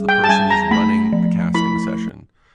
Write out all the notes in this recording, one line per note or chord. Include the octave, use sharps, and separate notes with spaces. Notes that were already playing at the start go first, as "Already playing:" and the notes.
Already playing: G3 G#4
G5
A5
G3 G#5
A#5
A3 B5
F3
E4 B5